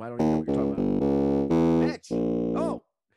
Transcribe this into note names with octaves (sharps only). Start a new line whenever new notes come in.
D#2
C#2
G1
C#2
E2
A#1